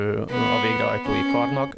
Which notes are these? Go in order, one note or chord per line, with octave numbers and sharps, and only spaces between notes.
B3
C#4